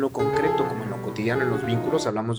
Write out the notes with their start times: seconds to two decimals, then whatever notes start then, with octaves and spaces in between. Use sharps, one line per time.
0.19 C#3 G#4
0.33 A4
0.42 F3 G#4
0.64 B2
0.86 G3
1.08 A2
1.30 F3 G#4
1.44 G4
1.52 C#3 F#4
1.63 F4
1.74 F3 D#4
1.86 D4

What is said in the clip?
lo concreto, como en lo cotidiano, en los vínculos, hablamos